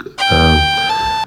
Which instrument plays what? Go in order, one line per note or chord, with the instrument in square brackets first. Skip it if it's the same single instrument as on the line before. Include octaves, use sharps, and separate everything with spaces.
[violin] G5
A5